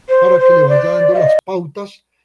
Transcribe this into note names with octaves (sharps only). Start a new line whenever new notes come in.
C5
C5
D5
F5
D#5